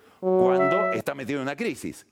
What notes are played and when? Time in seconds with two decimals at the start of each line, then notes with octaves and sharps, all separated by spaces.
0.23 F#3
0.59 E5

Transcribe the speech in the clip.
cuando está metido en una crisis.